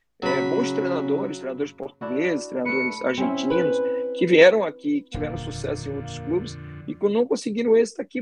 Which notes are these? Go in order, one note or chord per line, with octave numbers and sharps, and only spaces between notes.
C#3 F#3 B5
D4 E4 F#4
A3 B4 C#7
C4 C#4 E4
B4
D#1 F2 D3 A#3